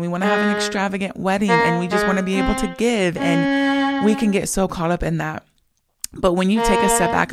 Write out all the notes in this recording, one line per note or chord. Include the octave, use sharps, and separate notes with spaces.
G#3
A#3
G#3
C4
C#4
A#3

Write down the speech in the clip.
we want to have an extravagant wedding and we just want to be able to give and we can get so caught up in that. But when you take a step back